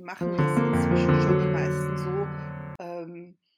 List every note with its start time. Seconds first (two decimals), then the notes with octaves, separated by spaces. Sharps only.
0.21 F3
0.38 D3
0.57 A#3
0.73 F2
0.91 F3
1.09 D3
1.27 F#3